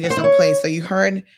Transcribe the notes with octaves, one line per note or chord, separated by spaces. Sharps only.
F#5
C5
E4
C#5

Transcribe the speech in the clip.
just don't play. So you heard